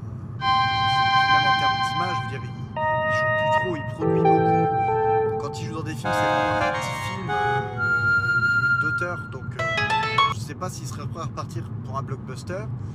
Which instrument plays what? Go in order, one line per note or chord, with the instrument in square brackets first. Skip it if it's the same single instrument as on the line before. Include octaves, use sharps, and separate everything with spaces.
[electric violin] G5 C6
[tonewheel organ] D#5 A#5
[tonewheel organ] E3 A4 [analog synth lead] G4
[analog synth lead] G5
[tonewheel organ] A4
[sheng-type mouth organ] D#4 C5 F5 F#5 G#5
C5 D5 F5 G5 G#5
A#5 C6 C#6
G#4 F#5
[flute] F6
[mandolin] E5
G#4
A5
A4
C#6